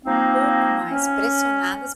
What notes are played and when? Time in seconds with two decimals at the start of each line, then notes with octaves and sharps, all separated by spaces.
0.04 F3 A#3 C4 D#4
0.90 C#4